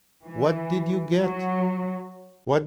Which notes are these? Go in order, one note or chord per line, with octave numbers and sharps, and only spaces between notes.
E3
F#3